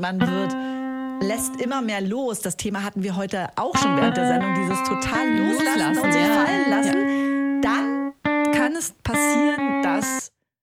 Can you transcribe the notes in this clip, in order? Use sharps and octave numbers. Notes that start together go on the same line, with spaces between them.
B3
C4
C4
C#4
A#3
B3
C4
C4
D#4
D#4
D4
C#4
D4
D4
C#4
C4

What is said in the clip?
man wird lässt immer mehr los. Das Thema hatten wir heute auch schon während der Sendung, dieses total loslassen, Loslassen, und sich ja. fallen lassen. Ja. Dann kann es passieren, dass